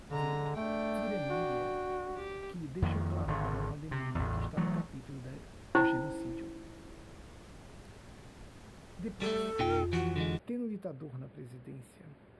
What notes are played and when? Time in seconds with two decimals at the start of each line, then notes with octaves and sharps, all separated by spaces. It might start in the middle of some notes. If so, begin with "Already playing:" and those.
0.11 D3 G#3 A#5
0.56 A3 D4 G5
1.30 F#4
2.15 G4
2.82 F2 D#3 A#3
3.28 G#1 D3
3.91 C3
4.15 A1 E2
4.57 E3 F#3 A3
5.75 C#4 D#4 E4 C5
9.22 G3 A3 A4
9.59 F2 B2 D#4 F4 G5
9.93 E3 F3 F#4
10.16 D3 E3 G#3